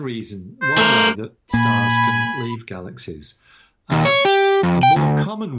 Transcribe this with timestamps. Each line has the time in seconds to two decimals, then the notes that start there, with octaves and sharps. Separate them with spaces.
0.62 C5
0.78 A3 A#4
1.54 A#2 A#3 G#5 B5
3.92 D#2
4.05 C#5
4.25 G4
4.63 F2
4.83 G5
4.96 D2